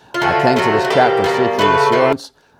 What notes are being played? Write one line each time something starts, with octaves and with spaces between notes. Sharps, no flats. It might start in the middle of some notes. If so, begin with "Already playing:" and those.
F4
D3 F3 A3 F#4
C3 D#3 F#3 A3
F#4
C3 E3 G3 A#3 G4
B2 G3 A#3
C#3 F3 A3 B4
A2 F3 A3